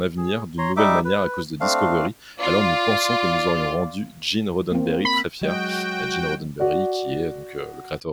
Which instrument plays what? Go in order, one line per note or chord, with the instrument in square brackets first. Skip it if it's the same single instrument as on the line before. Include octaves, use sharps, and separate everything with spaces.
[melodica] G#4
C#5 A#5 C6
G3 D#4 E5 D6
B4
A3 C4 D4 F5
[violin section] F4 [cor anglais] D5
[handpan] A#3 C4
[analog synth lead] B5
[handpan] F#3 G#3 D#5 [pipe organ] F#4 G5
[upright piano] F#4 D5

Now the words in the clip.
avenir d'une nouvelle manière à cause de Discovery. Alors nous pensons que nous aurions rendu Gene Roddenberry très fier. Euh, Gene Roddenberry qui est donc euh, le créateur